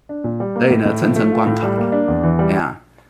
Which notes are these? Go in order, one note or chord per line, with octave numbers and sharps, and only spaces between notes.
D4
A#2
G3
A#3
A2
A2
F3
A3
F4
A2
G3
A#3
D4
E2
E3
G3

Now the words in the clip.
所以呢，层层关卡了，哎呀，